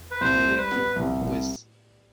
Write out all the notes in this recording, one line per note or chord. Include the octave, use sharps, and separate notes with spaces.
B4
C2 C5
G3
B4
B3
C2
C2